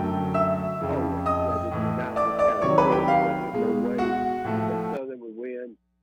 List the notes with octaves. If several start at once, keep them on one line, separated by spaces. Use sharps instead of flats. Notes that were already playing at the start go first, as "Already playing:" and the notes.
Already playing: F#2 D3 F#3 A3 G5
E5 E6
F2 C#3 F3
D#5 D#6
A2 E3 A3
D5 D6
D5 D6
C3 D#3 F#3 C#5 C#6
B4 B5
G4 G5
F5
B2 G#3
F#4 F#5
A2 F3 A3